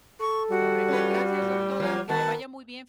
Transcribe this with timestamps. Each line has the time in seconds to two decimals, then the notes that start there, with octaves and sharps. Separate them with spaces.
0.20 A4 C#6
0.50 G3 F#4
0.88 C#4 F4 B4
1.42 A2
1.80 F3 F#3 A#3 F4
2.09 D#3 B3 F#4 A#4 A5